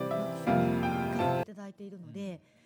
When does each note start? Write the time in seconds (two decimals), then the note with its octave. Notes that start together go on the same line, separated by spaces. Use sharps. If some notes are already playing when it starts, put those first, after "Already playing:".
Already playing: C3 E3 G3 C4 D5
0.11 E5
0.47 F2 C3 G3 A#3 F4 F5
0.83 G5
1.19 C3 F3 C4 F4 A5